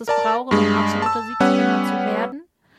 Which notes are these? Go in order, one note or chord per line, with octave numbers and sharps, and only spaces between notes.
A#4 D5 A5
G2 G#3
A5 E6
G3 B3 C#4 B4 F#5